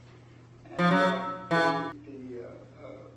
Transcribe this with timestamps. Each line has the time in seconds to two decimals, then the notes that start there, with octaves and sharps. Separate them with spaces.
0.79 F3
0.91 F#3
1.51 E3